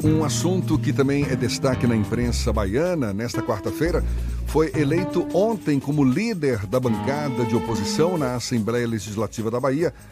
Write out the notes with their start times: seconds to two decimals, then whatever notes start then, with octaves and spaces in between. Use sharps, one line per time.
0.05 A#2 D#3 G#3 A#3
1.22 D3 D#3 C4
1.73 G2 D#3
2.21 C2
3.34 E4
3.85 A#1
4.74 C3
4.97 D4
6.87 G#2 A#3
7.07 A4
7.74 G#3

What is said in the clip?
Um assunto que também é destaque na imprensa baiana nesta quarta-feira foi eleito ontem como líder da bancada de oposição na Assembleia Legislativa da Bahia